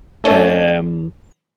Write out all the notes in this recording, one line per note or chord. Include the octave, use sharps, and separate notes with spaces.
A3 C#4 D4 A4